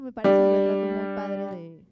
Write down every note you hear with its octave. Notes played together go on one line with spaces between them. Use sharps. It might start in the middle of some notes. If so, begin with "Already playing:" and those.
G3 D4